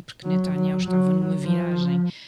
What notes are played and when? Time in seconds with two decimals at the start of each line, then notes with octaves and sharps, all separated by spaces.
0.23 F#3
0.53 F#3
0.83 F#3
1.43 F3